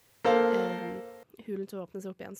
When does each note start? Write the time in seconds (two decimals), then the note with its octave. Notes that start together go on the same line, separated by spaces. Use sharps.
0.25 A#3 A4 C5 F5